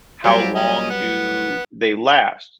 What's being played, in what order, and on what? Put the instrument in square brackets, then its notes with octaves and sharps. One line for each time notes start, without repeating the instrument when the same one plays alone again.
[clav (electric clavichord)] F#3 G3 G#5 [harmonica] C4 F4 G4
[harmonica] C#4 D#5
B3 F#5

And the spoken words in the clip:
How long do they last?